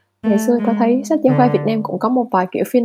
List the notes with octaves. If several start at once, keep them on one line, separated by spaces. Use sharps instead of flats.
A3
G#3
D3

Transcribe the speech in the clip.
Ngày xưa tôi thấy sách giáo khoa Việt Nam cũng có một vài kiểu phiên